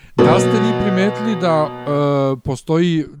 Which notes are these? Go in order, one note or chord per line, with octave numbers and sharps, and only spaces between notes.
B2 F#3 A#3